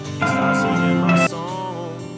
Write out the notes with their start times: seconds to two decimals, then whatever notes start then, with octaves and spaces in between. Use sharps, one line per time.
0.22 D3 G3 C4 F5
0.65 F3 C4
1.08 F3 C4 E5